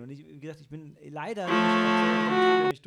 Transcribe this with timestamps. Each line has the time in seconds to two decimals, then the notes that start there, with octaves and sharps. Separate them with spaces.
1.47 F3 A3 C#5
2.29 F#4